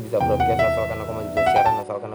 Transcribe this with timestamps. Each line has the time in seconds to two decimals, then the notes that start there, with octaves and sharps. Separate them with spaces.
0.20 E2 C3 E3 G5
0.40 F#5
0.59 E5
1.37 E5
1.46 F#5
1.56 G5
1.66 A5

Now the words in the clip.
bisa broadcast asalkan aku masih bisa siaran asalkan